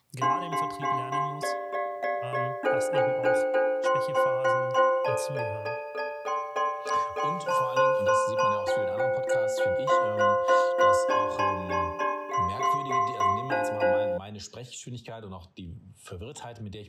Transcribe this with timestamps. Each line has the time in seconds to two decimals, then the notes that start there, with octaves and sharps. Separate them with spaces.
0.22 D4 G4 F5 C6
0.52 D4 G4 F5 C6
0.82 D4 G4 F5 C6
1.12 D4 G4 F5 C6
1.42 G4 D5 F5
1.72 G4 D5 F5
2.03 G4 D5 F5
2.33 G4 D5 F5
2.63 D4 F4 A4 C5 G5
2.93 D4 F4 A4 C5 G5
3.23 D4 F4 A4 C5 G5
3.54 D4 F4 A4 C5 G5
3.84 F4 C5 G5 C6
4.15 F4 C5 G5 C6
4.44 F4 C5 G5 C6
4.74 F4 C5 G5 C6
5.04 A4 D5 A5
5.35 A4 D5 A5
5.65 A4 D5 A5
5.95 A4 D5 A5
6.25 A4 D5 G5 C6
6.56 A4 D5 G5 C6
6.86 A4 D5 G5 C6
7.16 A4 D5 G5 C6
7.46 C5 A5 C6
7.76 C5 A5 C6
8.07 C5 A5 C6
8.37 C5 A5 C6
8.67 F4 C5 G5
8.98 F4 C5 G5
9.27 F4 C5 G5
9.58 F4 C5 G5
9.87 F4 C5 F5 C6
10.18 F4 C5 F5 C6
10.48 F4 C5 F5 C6
10.78 F4 C5 F5 C6
11.09 D4 G4 D5 A5 C6
11.39 D4 G4 D5 A5 C6
11.69 D4 G4 D5 A5 C6
11.99 D4 G4 D5 A5 C6
12.29 G4 F5 C6
12.59 G4 F5 C6
12.89 G4 F5 C6
13.20 G4 F5 C6
13.50 D4 F4 C5 F5 A5
13.80 D4 F4 C5 F5 A5